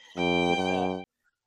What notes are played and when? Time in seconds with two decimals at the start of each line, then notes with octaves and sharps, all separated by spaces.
0.17 F2 G5
0.56 F#2